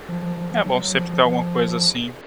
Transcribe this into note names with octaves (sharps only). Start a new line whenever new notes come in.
F3
F3
F3
F3
F#3
F#3
F3
F3
F3